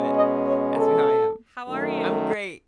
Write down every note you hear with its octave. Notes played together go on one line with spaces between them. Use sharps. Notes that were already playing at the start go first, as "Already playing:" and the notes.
Already playing: B2 G#3 C#4
D#5
C#5
A4
F#2 D#3 A3